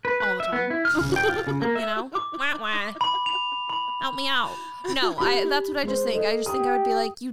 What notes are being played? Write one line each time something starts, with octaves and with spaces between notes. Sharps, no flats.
B4
B4
E5
B3
E4
F6
C#3
G5
F4
C#3
A#3
E5
D6
B5
F7
B5
G4 B5
G#3 C5
A4 D#5
G4 D#6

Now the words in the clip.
all the time. you know wah, wah. help me out no i that's what i just think i just think i would be like you